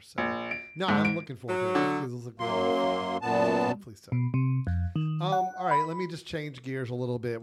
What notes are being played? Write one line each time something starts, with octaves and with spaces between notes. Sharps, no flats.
A#1
D7
G#2
D7
F#3
D3
F#2 F#3 A#3 C6
F#2 A#2 B3 A5
B2
C3
F2
D#3
F#5
B5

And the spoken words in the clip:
So no, I'm looking forward to it just because this will be a lot of fun. So hopefully so. Um, all right, let me just change gears a little bit.